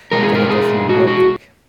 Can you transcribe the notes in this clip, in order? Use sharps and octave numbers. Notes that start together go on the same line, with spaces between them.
B2 G#3 A#4
G#4
A#4
G#4
F#4
F#4